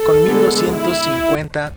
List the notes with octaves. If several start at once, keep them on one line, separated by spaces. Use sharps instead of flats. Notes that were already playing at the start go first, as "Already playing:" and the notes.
Already playing: A4
D3 G#3 B3
E4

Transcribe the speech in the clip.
con 1250